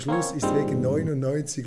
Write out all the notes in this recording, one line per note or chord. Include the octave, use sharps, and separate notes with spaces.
A#3 C4 C#4 C#5
G2 A#2 D#3 G3 G#3 C4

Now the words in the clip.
Schluss ist wegen 99